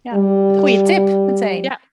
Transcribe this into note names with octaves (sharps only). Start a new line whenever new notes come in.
G3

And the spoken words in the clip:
Ja. Goeie tip meteen. Ja.